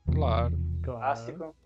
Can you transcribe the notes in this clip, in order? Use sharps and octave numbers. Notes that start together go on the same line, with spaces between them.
E1 E2 C3 F3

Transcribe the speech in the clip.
Claro. Clássico.